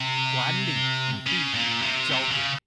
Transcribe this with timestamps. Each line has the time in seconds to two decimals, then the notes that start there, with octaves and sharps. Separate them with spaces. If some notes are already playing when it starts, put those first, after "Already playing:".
Already playing: C3
1.26 C#3
1.54 A#2
1.82 C3
2.11 C3
2.31 C#3